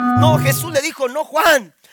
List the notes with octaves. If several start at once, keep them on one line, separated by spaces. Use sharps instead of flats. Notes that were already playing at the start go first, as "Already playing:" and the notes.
Already playing: B3
A2
B2
C#3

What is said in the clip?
No, Jesús le dijo, no, Juan,